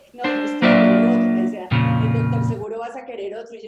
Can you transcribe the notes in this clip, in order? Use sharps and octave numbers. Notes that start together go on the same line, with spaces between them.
D4 C5
F#3 A#3 D4 F4 D5 E5
F2 A#2 C#3 F3